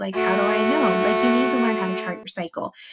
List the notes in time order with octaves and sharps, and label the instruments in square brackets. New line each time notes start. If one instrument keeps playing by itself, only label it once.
[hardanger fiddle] A3 [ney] F#4